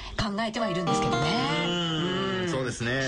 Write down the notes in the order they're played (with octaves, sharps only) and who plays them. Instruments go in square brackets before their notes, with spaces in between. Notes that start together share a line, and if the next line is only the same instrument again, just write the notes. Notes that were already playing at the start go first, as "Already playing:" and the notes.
[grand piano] D5 E5 C#6
[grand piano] D#3 A#3 [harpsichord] G3
[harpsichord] F4
[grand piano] F3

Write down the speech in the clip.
考えてはいるんですけどね。うそうですね。